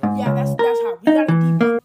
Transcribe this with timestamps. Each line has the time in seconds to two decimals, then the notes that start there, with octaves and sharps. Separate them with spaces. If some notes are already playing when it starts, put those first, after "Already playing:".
0.03 G#2
0.26 C#2
0.59 A#4
1.07 D#4
1.28 E3
1.61 A#3